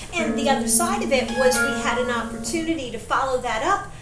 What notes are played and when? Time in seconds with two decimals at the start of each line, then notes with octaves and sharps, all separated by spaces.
0.19 A3 A#3
1.28 G#5
1.53 A#4 C#5 F5